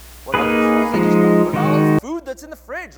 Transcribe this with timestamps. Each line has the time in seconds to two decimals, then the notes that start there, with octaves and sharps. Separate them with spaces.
0.34 A#3 D#4 G#4 B4
0.94 F3 G#3 D#4
1.53 D#3 G#3 D#4 F#4